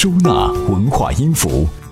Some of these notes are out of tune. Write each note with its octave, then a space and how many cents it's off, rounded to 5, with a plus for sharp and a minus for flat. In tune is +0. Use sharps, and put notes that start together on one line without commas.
F#4 -35 D6 +0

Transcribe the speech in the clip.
收纳文化音符，